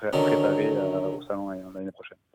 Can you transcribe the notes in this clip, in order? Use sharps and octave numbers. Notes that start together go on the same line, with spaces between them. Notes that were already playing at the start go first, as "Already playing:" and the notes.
D3 D#3 F#3 C#4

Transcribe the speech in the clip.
préparé au salon l'année prochaine.